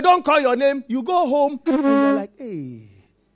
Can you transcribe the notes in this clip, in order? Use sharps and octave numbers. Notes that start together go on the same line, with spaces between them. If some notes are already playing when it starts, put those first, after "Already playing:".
E4
C4
D#4
C#4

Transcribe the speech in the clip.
don't call your name, you go home and you are like, hey,